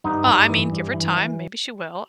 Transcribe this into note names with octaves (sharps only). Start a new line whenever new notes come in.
G2 B3 D#4
G2
E3
G2
E3
E3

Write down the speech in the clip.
Well, I mean, give her time. Maybe she will.